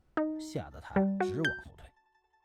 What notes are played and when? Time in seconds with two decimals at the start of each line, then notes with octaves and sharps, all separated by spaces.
0.17 D#4
0.96 G3
1.20 F#4
1.45 G6